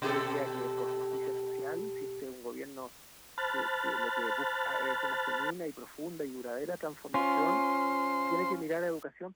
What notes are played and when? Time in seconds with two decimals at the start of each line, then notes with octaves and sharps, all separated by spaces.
0.02 B2 G4 A4
3.38 C5 A5 B5 F6 F#6 A6
7.14 C#4 F4 C5 C6